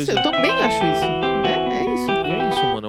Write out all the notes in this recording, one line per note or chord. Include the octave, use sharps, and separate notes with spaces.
C4 F#5
E3 E5
D5
C5
A3 A4
E3 G4
E3 F#4
C4 G4
E3 F#4
B3
B3
E3 G4
F#4
E3
G4
B3
G4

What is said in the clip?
isso. Eu também acho isso. É, é isso. E é isso, mano.